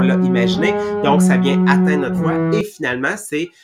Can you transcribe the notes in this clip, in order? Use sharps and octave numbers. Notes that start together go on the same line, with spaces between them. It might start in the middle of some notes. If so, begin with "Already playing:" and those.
Already playing: F#3
G#3
F#3
E3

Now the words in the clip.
l'a imaginé. Donc, ça vient atteindre notre foi. Et finalement, c'est